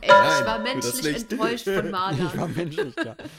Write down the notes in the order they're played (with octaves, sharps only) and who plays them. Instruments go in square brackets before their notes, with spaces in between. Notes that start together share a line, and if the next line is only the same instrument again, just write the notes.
[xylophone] C#5 D5 B5 F6